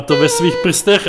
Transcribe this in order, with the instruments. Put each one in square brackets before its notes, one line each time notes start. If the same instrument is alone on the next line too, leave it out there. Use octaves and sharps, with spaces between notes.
[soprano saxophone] B4
A#4
B4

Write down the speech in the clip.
to ve svých prstech